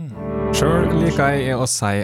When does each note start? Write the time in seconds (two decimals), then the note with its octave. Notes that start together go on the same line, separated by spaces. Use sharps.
0.14 C#2 A2 D3 G3 A3